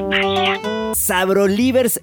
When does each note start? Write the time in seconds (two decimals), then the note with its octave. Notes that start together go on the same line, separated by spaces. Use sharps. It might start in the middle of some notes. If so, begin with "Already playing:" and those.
Already playing: G3
0.22 G4
0.36 F#4
0.45 G4
0.54 A4
0.64 A3 B4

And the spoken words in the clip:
magia. Sabrolivers,